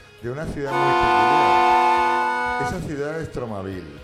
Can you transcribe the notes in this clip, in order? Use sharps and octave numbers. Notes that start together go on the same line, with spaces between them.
B3 F4 F#5 A5